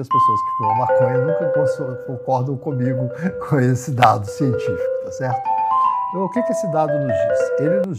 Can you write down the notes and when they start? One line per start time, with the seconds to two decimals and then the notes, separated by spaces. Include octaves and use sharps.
0.11 C6
0.63 A5
0.69 G5
0.76 A5
0.89 C5
1.02 B4
1.15 B4
1.28 D5
1.42 C5
1.54 C5
1.67 B4
2.71 B4
2.85 C5
2.98 D5
3.10 B4
3.23 B4
4.28 B4
4.41 A4
4.53 B4
4.67 B4
4.80 C5
5.32 G5
5.45 A5
5.58 A5
5.71 C6
5.84 B5
6.36 E5
6.88 D5
7.09 E5
7.20 D5
7.30 C5
7.40 B4
7.66 C5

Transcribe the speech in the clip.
as pessoas que fumam maconha nunca concordam comigo com esse dado científico, tá certo? Então, o que, que esse dado nos diz? Ele nos